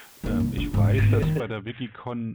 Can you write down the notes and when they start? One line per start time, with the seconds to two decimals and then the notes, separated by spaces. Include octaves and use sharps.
0.24 D#3 A#3
0.40 C2
0.58 D4 F4
0.74 E1 G#2
0.98 G#1 B3
1.22 D#3